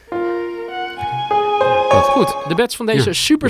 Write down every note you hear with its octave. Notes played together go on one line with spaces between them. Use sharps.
F4 A#4
F#5
G#5
G#4
C5
C#5